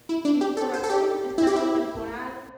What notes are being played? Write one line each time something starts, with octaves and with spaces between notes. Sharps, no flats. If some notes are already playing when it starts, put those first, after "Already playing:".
E4
D4
G4
A4
C5
A4
G4
E4
G4
E4